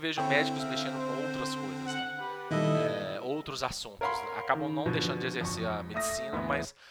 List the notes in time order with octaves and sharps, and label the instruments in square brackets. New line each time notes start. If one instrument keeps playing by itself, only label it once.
[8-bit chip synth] D3 C4 [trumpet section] E4 A4 C#5 [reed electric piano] G5
[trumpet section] E5 F5
C5
F#5
G4 B4
[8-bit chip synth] A#2 E4 [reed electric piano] D#3 G3 [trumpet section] A4 D#5
[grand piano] A#4 C#5 F5 F#5 B5 C6
D#3
B2 D3 F3
F2 C#6
A3 E5 D#6 A#6
D2 E3 B3 B5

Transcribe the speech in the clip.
vejo médicos mexendo com outras coisas, né? É, outros assuntos. Acabam não deixando de exercer a medicina, mas